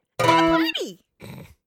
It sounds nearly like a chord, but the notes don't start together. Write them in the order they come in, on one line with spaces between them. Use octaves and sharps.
F3 E3 E4